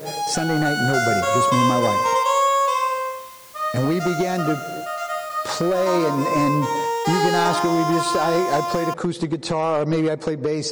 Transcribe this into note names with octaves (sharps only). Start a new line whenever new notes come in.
G#5
F#5
F#5
F5
C#5
C5
C5
A#4
C5
C#5
C5
D#5
F5
D#5
F5
D#5
F5
D#5
D#5
F4
D#4
F4
C5
A#4
G#4
D#4
F4
F4